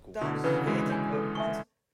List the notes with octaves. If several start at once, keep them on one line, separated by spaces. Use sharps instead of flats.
B2 D3 E4
C#3 E3 B4 F#5
E3 G#3 F#4
C#5 G#5
A4
E5 G#5 C#6